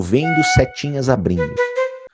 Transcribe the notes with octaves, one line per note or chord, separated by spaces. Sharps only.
F#5
B4
B4
C5